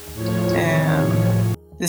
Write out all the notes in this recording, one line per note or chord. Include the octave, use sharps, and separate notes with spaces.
A2 F3 C#5
C3 D#3
A2 F3